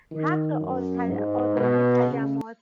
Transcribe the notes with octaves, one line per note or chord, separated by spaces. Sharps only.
D#3
F#2
G#2
B2
C#3